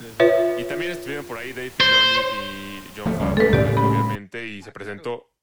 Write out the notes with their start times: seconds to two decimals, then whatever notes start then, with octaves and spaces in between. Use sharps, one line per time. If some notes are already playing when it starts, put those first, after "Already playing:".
0.20 F4 B4 C#5 E5
1.81 C5
3.06 F3 A3
3.20 C#2 C#3 G3
3.37 G#3 A3 A4 B4
3.53 A2 C#3 G#3 G4 D5
3.77 B5